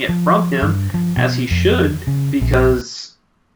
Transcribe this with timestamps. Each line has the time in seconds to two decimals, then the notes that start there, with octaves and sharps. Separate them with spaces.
0.09 F3
0.62 G2
0.94 F3
1.17 B2
1.51 F2
2.07 C#3
2.41 A#1